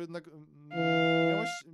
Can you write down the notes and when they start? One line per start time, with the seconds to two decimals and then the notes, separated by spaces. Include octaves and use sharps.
0.75 E3 F5